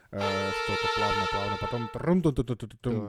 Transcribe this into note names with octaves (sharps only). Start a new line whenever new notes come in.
A4 A#4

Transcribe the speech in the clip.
э, что-то плавно-плавно, потом трум ту ту ту ту тум